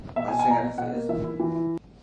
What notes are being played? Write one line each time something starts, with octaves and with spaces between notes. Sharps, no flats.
B2 E5
G#5
B2
G#5
B2 A#5
B2
B2 F#5
A#3
E3 E5
E4
E3
E4